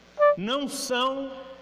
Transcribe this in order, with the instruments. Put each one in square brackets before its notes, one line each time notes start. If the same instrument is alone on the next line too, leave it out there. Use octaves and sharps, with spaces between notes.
[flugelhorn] D5